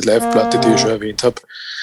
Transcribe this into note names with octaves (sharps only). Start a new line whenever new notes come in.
A#3
C3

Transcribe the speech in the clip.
Live-Platte, die ich schon erwähnt habe.